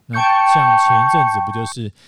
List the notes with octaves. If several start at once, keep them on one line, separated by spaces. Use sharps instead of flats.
G5 A5 C#6 G6 C#7